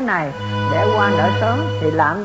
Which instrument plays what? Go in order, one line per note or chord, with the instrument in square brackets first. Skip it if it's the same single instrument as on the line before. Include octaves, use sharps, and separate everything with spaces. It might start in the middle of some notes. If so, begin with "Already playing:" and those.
[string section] G#2 B4 F#6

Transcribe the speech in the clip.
này để qua nở sớm thì làm